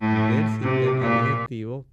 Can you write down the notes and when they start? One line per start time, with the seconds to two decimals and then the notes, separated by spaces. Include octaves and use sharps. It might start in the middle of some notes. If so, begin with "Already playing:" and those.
Already playing: A2
0.61 C3
1.00 A#2